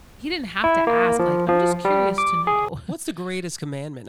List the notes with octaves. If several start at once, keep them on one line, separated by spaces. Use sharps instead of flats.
E4
A#3
F3
F3
G3
D6
G#4